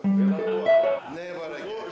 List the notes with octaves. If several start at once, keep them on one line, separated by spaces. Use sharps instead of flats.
G3
A4
E5
C#5